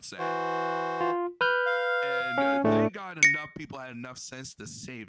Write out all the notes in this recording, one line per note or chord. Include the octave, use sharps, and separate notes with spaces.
E3 F#4 C5
F4
B4 F6 G6
F5
C#4
D2 A2 G#3 A3 D4
A#6 C#7